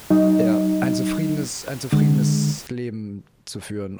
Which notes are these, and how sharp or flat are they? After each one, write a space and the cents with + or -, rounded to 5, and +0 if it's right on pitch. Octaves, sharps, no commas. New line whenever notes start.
F#3 +40 D#4 +0 D#5 +15
D3 +25 G#3 +0